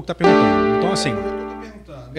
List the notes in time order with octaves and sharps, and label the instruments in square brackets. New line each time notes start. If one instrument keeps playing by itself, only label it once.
[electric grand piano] A3 D4 G4